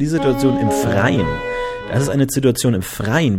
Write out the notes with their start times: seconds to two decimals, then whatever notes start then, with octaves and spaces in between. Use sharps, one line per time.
0.17 C#4
0.67 G#3
0.82 A#2
1.18 B4
1.80 G#2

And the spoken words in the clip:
dieser Situation im Freien. Das ist eine Situation im Freien.